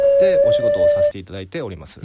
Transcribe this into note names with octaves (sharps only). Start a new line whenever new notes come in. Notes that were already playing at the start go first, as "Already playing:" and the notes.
Already playing: C#5
D5